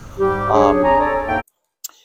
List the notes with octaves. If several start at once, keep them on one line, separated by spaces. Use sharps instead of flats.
G#2 G3 G4
D4 G#4 C#5
C4 D4 C#5 G#5 A#5
A4 C#5 D5
D#2 G#2 A4 E5 G5